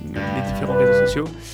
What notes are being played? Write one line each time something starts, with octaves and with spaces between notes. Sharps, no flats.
G2
B4